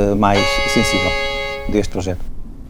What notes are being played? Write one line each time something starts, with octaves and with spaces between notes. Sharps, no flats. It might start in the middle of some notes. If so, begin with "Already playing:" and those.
G#4 C#5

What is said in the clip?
mais sensível deste projeto?